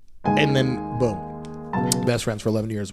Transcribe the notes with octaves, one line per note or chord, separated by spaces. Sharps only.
D#2 D#3 G#3 G#5
C#2 B2 F#3 A5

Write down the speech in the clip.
And then boom, best friends for 11 years.